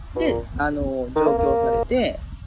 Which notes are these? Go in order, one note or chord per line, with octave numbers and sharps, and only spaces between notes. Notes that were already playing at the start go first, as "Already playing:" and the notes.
B2
A#2
D#3
A#3
A#3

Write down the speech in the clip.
で、あの、上京されて、